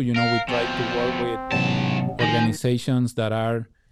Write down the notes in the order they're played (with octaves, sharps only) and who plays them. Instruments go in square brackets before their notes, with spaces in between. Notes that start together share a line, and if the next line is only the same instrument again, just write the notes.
[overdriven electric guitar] A#4 [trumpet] F5
[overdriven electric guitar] B2 F3 [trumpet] C4
[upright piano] A1 [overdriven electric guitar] G#2 A5 [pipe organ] C3 F#3 B3
[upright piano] D#3 A#6 [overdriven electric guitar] F3 [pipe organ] G#5 G6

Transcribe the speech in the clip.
You know we try to work with organizations that are